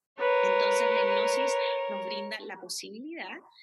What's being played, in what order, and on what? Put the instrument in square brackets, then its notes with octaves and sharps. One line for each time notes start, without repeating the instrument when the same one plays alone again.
[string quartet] A#4 C#5 [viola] B4